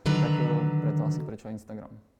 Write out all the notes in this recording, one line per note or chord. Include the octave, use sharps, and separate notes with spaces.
D3 D#3 F#3 B4 A#5